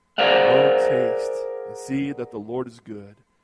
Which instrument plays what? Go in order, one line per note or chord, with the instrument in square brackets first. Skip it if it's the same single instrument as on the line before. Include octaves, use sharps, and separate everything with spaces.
[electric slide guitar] G#4 A#4 C5 D5 F5 F#5